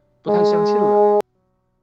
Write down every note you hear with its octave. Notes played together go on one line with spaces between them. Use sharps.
G#3